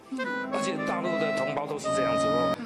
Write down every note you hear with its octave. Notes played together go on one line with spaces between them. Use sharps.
C5
D#3 G#3 C4 B4
C#5
D5
E5
D#2 C#3 F#3 A3 C#4 D#5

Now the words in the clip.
嗯，而且大陆的同胞都是这样子，我